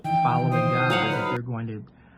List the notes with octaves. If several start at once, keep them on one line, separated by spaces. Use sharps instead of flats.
D#3 E3 G5
C5 D#6
F#3 F5 F#5
D#4 B4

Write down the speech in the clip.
following God that they're going to